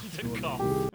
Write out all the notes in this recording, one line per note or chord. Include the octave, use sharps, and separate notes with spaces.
C2 A#2
C2 C3 D#3 G4
G#4